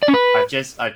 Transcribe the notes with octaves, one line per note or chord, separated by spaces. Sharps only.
D5
C#4
B4